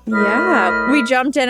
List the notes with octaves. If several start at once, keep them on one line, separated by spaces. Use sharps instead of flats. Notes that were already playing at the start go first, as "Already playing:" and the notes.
A2 A3 A#4 D#5 B5 F6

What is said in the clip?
Yeah. We jumped in.